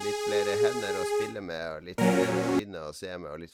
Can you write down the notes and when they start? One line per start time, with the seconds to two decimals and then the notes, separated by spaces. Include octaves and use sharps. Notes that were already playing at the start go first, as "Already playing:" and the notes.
Already playing: G#4
1.98 A#2 F#3 C#4 A#4